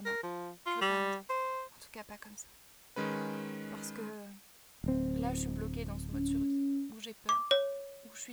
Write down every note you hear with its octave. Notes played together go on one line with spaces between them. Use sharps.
A#4
F3
F4
G3
C5
D#3 G#3 C#4 B4
D1 C4
C#4
D6
C#5